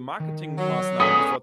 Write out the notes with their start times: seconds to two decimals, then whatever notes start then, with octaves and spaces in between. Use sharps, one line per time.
0.20 D#3
0.58 F#3
1.00 B3 C#4 G#4 A4 F#5 A#5 D#6 B6